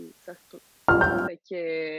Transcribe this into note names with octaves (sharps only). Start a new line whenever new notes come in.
F6
G6